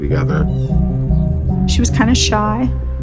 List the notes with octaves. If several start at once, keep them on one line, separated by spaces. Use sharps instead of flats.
C3
D#3 F#3
C3
D#3 F#3
C3
D#3 F#3
D#2
C#3 F#3
D#2
C#3 F#3
D#2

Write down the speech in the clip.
together. She was kind of shy,